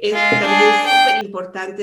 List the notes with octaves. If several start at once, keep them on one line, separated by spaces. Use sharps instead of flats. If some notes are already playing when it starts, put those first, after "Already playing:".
G#3 F4
D4 G#4
G5